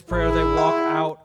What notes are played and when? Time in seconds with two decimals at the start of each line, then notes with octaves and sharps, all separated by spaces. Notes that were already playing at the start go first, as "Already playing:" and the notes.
0.11 A1 E4 G#4
0.57 E5 F#5 C6